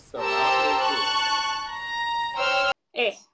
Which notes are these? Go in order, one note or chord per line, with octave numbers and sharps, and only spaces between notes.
G4 A#4 C5 A5 A#5 E6
A5 C#6 F#6
A#5
C5 C#5 G5 E6 F6